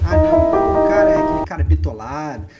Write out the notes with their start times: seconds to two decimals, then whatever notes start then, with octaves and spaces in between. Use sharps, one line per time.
0.11 D#4 D#5
0.32 E4 E5
0.53 G4 G5
0.74 D#4 D#5
0.95 D#4 D#5
1.16 D#4 D#5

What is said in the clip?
Ah, não, então o cara é aquele cara bitolado.